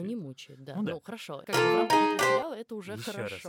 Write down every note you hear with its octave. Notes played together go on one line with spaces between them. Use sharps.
A#3 F4 G#4 A4
D#4 G#4
D4 G4 C5